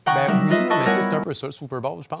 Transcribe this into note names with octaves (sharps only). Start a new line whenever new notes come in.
D#3 F#5 G5 A#5 C#6
F#3 G3 D#4 A#4 E5
F4 B4 D#5 E5
E4 B4 D#5 A5 C#6 E6
G3 B3 A#4 C#5 F#5 G#5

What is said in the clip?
Ben oui, là, mais tu sais, c'est un peu ça, le Super Bowl, je pense.